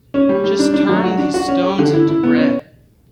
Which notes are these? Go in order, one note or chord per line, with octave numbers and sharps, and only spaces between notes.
C#4
G3
G3
D4
D4
F#3
F#4
D4
F#4
C#4
G4
D3
E4
E4
B3
C#4